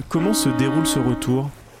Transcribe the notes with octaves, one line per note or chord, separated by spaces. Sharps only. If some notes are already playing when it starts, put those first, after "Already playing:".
C#4 D#4